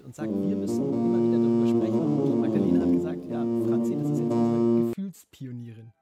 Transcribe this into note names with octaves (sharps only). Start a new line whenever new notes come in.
A2
G2
A#2
C#3
A#2
A#2
A2
A#2
E3
D3
C#3
A#2
A2
G2
F2
F2
A#2
A2
A#2
A#2
D3
D3
A#2
A#2